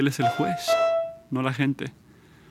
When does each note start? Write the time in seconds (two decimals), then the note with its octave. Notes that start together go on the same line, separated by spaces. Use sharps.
0.22 F5
0.68 E5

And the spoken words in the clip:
Él es el juez, no la gente.